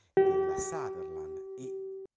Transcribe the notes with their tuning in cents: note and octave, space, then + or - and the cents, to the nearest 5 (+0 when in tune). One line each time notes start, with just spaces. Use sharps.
G4 -35